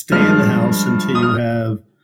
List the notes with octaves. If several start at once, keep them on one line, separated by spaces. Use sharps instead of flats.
G2 F3 G#3 F6
D#6
F6